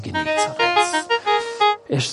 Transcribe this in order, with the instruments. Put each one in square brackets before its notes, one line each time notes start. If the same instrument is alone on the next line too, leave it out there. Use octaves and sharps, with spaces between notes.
[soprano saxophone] D#4
[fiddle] D#4
[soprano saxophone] G#4
[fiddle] F4 [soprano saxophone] A#4
[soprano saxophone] G#4
D#4
A#4
[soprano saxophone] G#4 [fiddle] A#4
[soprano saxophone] G#4